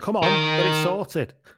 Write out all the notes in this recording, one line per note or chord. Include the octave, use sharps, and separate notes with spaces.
D#3 A#4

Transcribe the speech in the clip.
come on, get it sorted.